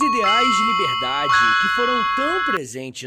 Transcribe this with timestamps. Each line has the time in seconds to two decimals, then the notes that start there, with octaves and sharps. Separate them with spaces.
0.01 C#6
0.24 E6 C7 F#7
1.29 C#6 E6 F#6 G#6